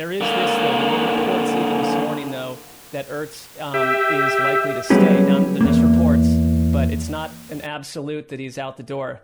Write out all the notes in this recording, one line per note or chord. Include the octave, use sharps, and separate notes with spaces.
D3 A#3
G4 E5
F#3 G3 B3 C#4 G4 G#4
E2 A#3